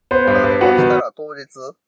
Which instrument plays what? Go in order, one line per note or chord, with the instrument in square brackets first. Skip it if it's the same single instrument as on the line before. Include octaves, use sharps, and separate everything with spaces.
[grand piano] B3 [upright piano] C5
[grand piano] G2
G2
[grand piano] B3 [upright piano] F#4 F#5
[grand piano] D#3